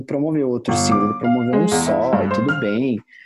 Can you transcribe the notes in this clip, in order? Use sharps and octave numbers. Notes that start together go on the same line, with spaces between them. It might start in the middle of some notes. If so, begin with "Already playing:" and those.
G1
D6
F5
G#3
E2
E4
G2
C5
F6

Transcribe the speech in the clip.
promoveu outro single, ele promoveu um só e tudo bem.